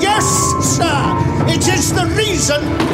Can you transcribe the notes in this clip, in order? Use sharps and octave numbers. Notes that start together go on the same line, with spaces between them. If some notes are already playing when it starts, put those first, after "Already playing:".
Already playing: C4 E4 E5
C6
G3 C#6
C#6
C#3 C6
C4
E4
C6
F3 A#5
A#3
C#3
G#5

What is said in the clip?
Yes, sir! It is the reason